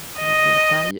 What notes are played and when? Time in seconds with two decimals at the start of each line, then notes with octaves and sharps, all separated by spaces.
0.18 D#5